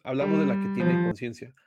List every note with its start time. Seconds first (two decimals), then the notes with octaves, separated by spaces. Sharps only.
0.21 G3
0.80 F3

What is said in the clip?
Hablamos de la que tiene conciencia.